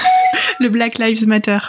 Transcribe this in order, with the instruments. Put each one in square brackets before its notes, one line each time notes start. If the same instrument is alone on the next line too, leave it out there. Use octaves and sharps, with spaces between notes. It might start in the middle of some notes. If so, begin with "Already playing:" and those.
[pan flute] F#5